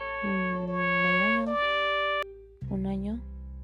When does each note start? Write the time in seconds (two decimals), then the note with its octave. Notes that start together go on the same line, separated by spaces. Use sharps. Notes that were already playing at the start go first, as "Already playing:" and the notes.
Already playing: C#5
0.68 C#5
1.47 D5